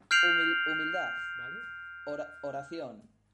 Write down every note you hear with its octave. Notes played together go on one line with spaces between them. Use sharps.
F6 G6 C7 D7 F7 F#7